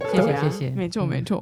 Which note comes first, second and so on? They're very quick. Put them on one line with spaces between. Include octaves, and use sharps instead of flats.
C#5 A4 B4 G#4 F5